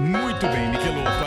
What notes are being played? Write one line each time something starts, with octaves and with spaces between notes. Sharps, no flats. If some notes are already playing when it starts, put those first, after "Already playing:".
Already playing: F#4
C4 C#5
A#3 F#4
A#3 F#4
C4 C#5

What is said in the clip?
Muito bem, Michelotto.